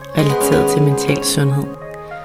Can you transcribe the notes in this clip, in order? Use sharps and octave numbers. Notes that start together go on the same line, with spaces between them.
G#3
B3
C#4
B3
C#4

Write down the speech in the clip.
relateret til mental sundhed.